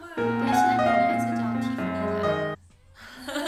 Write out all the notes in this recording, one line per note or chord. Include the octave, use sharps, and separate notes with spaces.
A#2 A#4
C4
G#5
F#5
A#2
D#5
C4 F5
A#2
A#2
C4
F#2
G#3
D#3 D#5